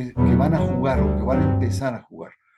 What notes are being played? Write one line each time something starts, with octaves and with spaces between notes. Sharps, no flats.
E2 B2 F#3 B3
F#1 F#2 F#3
D2 D3 G3
G1 G2 F#3 C4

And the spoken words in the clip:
que van a jugar o que van a empezar a jugar.